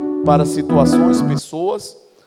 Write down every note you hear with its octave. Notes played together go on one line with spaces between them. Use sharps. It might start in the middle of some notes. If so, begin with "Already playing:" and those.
Already playing: D4 F#4
E2 E3
E2 E3 B3 E4
D4
B3 E4
D3 A3